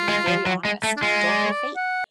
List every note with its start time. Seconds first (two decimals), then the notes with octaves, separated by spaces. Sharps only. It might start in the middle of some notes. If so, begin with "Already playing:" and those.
Already playing: F4
0.09 G#3
0.28 F3
0.46 F#3
0.65 G#3
0.84 A3
0.97 D4
1.02 G#3 F4
1.27 D5
1.46 C#5
1.52 D5
1.76 F#5